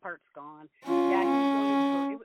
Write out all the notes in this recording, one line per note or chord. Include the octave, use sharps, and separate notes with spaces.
C#4 F4
C#4